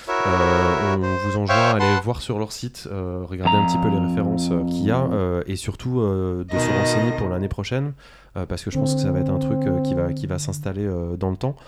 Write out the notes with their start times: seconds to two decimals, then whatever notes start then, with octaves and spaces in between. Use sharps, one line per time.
0.08 E4 F#4 A#4 C#5 E5
1.02 C5
1.49 C5 C#5 E5 F5 G5 C#6
1.80 B4 F#5 A5 C6
3.45 F2 A#5
6.51 B2 D#3 D#5
8.75 D3 C4